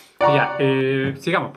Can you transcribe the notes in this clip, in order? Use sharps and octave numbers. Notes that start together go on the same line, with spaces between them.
D5 F#5 A#5 C#6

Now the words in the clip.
ya, eh, sigamos.